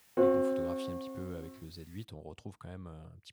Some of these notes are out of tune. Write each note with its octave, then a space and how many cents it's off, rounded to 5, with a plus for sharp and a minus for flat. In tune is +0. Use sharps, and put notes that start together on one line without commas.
C4 +25 F#4 -25